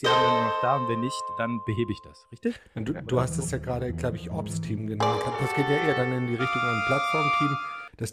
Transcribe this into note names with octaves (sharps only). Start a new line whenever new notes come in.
A4 C5 D#5
D#1
F3
E3
D1
E2
F3
G#2
E3
A2
G#4 D5
F#4 G4 A4
F5 D6 D#6 F6